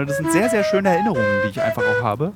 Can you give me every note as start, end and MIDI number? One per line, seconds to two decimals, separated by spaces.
0.08 0.22 73
0.23 0.39 64
0.42 0.58 76
0.59 0.78 75
0.85 1.08 80
1.15 1.45 72
1.58 1.72 76
1.79 1.99 71